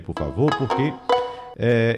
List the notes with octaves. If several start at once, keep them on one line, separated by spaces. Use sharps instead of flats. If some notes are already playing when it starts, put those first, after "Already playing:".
E4
E4 G#4
C4 F#4 A#4
B4 F#5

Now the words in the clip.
por favor, porque é,